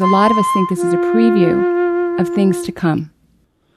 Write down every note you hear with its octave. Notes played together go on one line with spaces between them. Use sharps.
C6
F4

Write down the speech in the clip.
a lot of us think this is a preview of things to come.